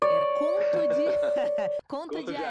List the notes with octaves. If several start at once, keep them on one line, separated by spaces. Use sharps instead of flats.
C#5 D5